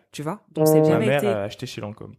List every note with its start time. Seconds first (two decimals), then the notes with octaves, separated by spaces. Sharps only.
0.58 D#3